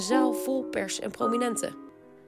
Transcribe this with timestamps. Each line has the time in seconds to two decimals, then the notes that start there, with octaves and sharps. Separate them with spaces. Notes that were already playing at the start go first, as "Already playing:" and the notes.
Already playing: C6
0.11 D#4 F#4 C#5
1.21 C#4 G#4 C5 D#6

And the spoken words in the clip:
zaal vol pers en prominenten.